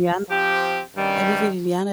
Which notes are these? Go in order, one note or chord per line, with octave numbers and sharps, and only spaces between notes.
F3 C4 G4
G2 D#3 G3 C#4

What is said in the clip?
hjerne, er det fordi din hjerne